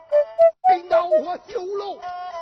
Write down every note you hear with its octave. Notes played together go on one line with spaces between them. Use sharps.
D5
E5
F#5
E5
D#5